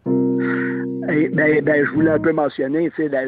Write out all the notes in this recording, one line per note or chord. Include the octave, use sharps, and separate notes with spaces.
C3 G3 C4 F4 A#4
C2 A#2 F3 G#3 D#4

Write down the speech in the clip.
Ben, ben, je voulais un peu mentionner,